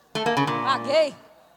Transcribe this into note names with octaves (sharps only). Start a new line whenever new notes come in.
A3
A#3
C#3
A#2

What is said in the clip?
Paguei.